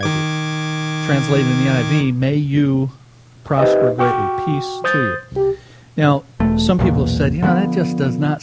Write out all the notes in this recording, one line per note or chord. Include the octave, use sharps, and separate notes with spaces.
D#3 D6 G#6
D#4 G4 B4 C5 D#5 E5
F#4 G5 C#6 D6 F6
C5 D#6 G6 A6
C2 G4
E1 A3
B1 E2 A#2
D3 F3 G3 B3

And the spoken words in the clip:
idea. Translated in the NIV, may you prosper greatly. Peace to you. Now, some people have said, you know, that just does not